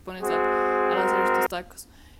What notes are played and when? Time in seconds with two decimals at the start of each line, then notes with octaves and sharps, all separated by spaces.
0.20 G#3 C4 F#4 G#4
0.96 A#4